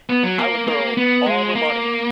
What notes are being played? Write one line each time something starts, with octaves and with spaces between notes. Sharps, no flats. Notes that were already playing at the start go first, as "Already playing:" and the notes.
B3
F#3
A#3
A#3
B3
G#3
A#3